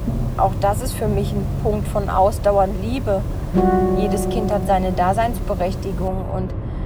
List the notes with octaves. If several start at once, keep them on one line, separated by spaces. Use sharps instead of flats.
G#2 C3 A3 A#3
B2
F2 C#3 G#3
E2
F#3 G3 F4 F#4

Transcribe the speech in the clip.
auch das ist für mich ein Punkt von Ausdauer und Liebe jedes Kind hat seine Daseinsberechtigung und